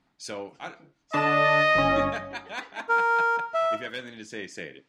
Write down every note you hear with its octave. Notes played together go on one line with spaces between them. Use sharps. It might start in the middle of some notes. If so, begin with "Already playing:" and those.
D3 D4 D#5 A5
G1 C#4
A#4
E5